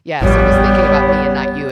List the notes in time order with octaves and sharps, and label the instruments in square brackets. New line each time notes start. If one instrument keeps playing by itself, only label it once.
[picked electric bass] A1 F2 [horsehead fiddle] G3 [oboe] B3 [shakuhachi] C#5